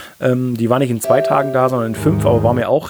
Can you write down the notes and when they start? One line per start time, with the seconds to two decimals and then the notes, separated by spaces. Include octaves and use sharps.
1.03 G4 C#5 E5
1.96 D#2 G#2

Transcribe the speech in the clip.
Ähm, die war nicht in zwei Tagen da, sondern in fünf, aber war mir auch